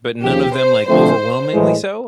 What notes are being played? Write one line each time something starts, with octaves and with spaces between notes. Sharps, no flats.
D#2 C#3 F3 G4
C5
D3 F3 A3 C4 C5
A2 E3 G#3